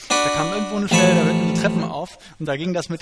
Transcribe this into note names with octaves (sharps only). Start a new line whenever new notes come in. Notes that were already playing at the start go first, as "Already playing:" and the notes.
D4 F#4 B4 D5
A1 F3 A5 B5 C#6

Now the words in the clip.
Da kam irgendwo eine Stelle, da hörten diese Treppen auf und da ging das mit